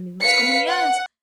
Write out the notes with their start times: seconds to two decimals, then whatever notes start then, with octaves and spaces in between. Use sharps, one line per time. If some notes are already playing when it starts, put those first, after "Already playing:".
0.22 B4 F5 B6 C#7
0.68 F#5